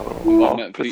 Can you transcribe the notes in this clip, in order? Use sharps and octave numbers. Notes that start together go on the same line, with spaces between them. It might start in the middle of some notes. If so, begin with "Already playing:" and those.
E4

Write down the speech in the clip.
Eller ja,